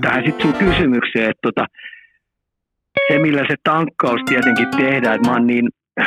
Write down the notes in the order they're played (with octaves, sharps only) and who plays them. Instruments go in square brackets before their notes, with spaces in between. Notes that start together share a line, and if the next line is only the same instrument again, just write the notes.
[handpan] B3 F4
[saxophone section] A3 C4
[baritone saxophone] A3 [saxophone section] C4 [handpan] A#4
[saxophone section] A2 F3 E5 [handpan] B3 [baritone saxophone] D4
[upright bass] G1 D#2 [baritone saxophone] C3 [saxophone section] G3 F#4 F5 [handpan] G#4
[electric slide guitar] C#5
[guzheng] C4
F5
F#5
G4
C#4
A#4
F3